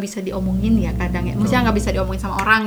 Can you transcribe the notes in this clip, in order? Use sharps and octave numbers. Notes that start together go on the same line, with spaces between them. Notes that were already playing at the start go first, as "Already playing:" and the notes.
B1 A2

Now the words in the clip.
bisa diomongin ya kadang ya. Maksudnya nggak bisa diomongin sama orang